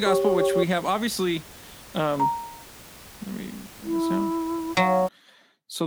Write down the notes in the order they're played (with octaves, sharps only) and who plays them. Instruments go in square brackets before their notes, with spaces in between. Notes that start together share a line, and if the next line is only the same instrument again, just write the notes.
[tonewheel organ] G4 C#5
[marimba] A#5
[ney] E4
[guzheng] F#3 [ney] F5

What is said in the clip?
gospel, which we have obviously, um, let me bring this down. So